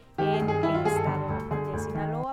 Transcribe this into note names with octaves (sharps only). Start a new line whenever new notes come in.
D#3 G4
G#4
G2
G#4
D#3 E4
F4
G2 G#4
A4
D3
D2
D3 G#4
D2
D#3